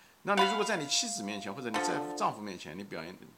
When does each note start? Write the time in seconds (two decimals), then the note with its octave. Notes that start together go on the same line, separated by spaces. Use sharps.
0.37 F5 F#5 B5 F6
1.74 D3 F3